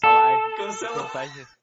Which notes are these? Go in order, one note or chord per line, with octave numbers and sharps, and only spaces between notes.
A4